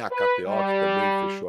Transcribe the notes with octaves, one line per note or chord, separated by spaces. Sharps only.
B4
G3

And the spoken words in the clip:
a KTO, que também fechou